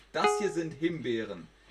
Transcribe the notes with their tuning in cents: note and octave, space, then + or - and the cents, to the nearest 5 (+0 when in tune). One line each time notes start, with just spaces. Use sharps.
G#4 +0 F#5 +0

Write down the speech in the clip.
das hier sind Himbeeren.